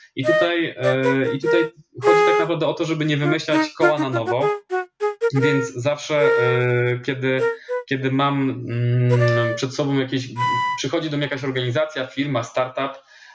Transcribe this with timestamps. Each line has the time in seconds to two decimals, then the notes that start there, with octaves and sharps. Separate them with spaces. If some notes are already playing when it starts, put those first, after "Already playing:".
0.24 D#5
0.84 D5
1.04 B4
1.24 A#4
1.44 A#4
2.04 G#4
3.23 F4
3.52 D#4
3.81 F4
3.97 D#4
4.12 F4
4.26 F#4
4.41 G#4
4.70 F#4
5.01 G#4
5.21 A#4
5.35 G#4
5.40 A#4
6.20 A#4
7.39 A#4
7.69 B4
9.10 B4
9.18 D5
10.38 B5